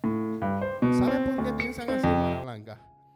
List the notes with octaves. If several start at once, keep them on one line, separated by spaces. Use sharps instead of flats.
A2
G2
C5
B2
C4
D2
C#7
C4
F2